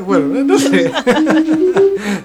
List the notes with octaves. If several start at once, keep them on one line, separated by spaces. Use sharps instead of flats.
C#4
D#4
D#4
D#4
F#4
G4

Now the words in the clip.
Bueno, no sé.